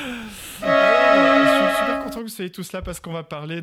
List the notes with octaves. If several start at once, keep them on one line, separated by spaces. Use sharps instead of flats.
C#4 D#5 E5